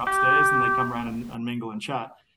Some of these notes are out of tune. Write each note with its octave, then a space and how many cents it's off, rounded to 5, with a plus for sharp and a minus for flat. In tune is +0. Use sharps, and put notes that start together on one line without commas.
G4 -15